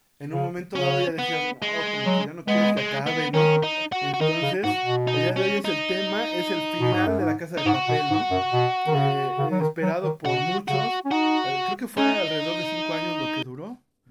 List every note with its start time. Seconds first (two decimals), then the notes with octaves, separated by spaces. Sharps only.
0.32 C#3
0.75 C#3 C#4
1.19 B3
1.62 G#3
2.06 F#3
2.48 G#3 B3
2.77 G#3
3.06 B3
3.34 D#3 C#4
3.63 D#4
3.92 F#4
4.14 F#4
4.20 D#3 D#4
4.42 C#3
4.64 G#2 F#4
4.85 B2
5.07 D#4
5.36 C#4
5.65 D#4
6.80 B2
6.93 G#2
7.06 F#2
7.19 G#2
7.58 D#4
7.66 G#2 F#4
7.88 B2
8.10 G#2
8.31 F#2
8.53 B2
8.87 D#3
8.95 C#3
9.38 C#3
9.51 F#3
9.60 D#3
9.83 F#3
10.03 D#3
10.25 B2 F#4
10.68 C#3 F#4
11.05 C#4
11.11 D#4 F#4
11.97 C#4 D#4